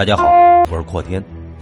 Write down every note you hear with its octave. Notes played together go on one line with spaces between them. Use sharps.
F4